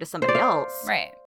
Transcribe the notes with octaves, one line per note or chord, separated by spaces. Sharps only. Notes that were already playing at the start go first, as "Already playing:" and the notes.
C5
D5
F5